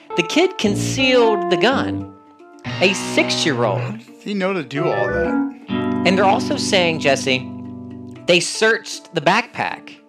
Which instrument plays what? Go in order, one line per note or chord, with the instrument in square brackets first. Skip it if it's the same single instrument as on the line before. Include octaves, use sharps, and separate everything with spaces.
[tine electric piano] A4
A#1
C#4
F4
G2
[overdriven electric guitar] B2 A#5
[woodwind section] D3 F#4 E5
B2 G4 C#5 D5
C#2 F3 B4
A#3 B3 C#4
[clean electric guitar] G2 B2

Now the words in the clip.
the kid concealed the gun. A six year old. He know to do all that. And they're also saying, Jesse, they searched the backpack.